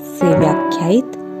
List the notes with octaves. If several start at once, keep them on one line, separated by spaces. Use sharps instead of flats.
C#4
F#3
E4